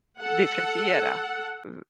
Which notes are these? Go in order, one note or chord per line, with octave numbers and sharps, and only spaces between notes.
A4 F#5